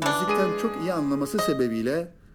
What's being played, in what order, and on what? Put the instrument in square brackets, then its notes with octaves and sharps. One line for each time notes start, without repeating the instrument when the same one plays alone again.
[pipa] E3 D4
[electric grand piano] G#3 G#4 D#7
[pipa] D#5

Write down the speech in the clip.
müzikten çok iyi anlaması sebebiyle